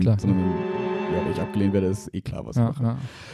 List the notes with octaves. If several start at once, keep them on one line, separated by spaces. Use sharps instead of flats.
F#3 G#3 G4 A5